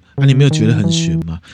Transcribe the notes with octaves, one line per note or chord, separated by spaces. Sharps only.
C#3
D#3
E3